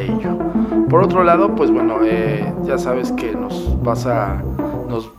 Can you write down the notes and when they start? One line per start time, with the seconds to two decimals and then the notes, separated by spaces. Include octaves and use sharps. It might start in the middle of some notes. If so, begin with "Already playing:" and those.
Already playing: C3
0.09 A3
0.24 F3
0.40 E4
0.55 A3
0.72 E4
0.87 C3
1.02 F3
1.18 A3
1.34 E4
1.49 A3
1.64 E4
1.80 E4
1.96 E4
2.11 F3
2.26 D3
2.41 F3
2.57 F3
2.73 F3
2.88 B3
3.04 B3
3.19 E4
3.34 B3
3.50 F3
3.66 C2
3.82 B2
3.96 B2
4.13 D4
4.28 C2
4.43 C2
4.59 D4
4.74 B2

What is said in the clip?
ello. Por otro lado, pues bueno, eh, ya sabes que nos vas a, nos,